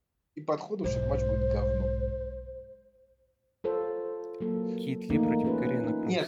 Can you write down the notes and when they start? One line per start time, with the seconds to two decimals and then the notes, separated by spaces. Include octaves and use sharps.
0.84 B1 G#2 C5
3.64 F4 A4 C5
4.40 F#3 A#3 A4
5.10 D#3 E3 A3 A#3 D#4
5.44 C#4 F4 G#4 B4
5.84 D#4